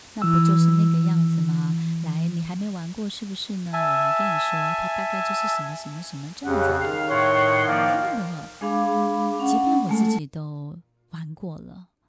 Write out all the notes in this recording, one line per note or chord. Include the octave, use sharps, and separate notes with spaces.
E3 E6
E5 G#5 A5
F2 C#3 G3 F#5
D#3 F5
A2 C#5 F#5 C6
F3 A#3 D5 F5
G#3 D4 G#4 F5 B5 D6
C#4 F#5
G#3 A3 A4